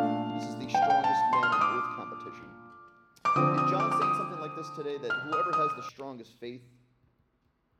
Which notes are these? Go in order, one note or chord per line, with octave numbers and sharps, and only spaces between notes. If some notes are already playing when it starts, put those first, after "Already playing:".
Already playing: A#2 A3 D4 F5
G5
F5
G5
A5
C6
F6
D#6
D6
D6
D3 F3 C4 D#6
D#6
D6
D6
D#6
F6
D#6
D#6